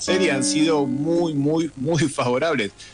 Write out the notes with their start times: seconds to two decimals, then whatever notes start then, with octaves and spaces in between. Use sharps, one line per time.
0.07 G3 D4 C#5 D#5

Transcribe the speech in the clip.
serie han sido muy, muy, muy favorables.